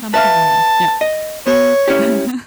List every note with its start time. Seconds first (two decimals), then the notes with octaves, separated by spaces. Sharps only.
0.14 B4 E5 F5 A5
1.01 D#5
1.47 B3 F#4 C#5
1.88 C#4 E4 G4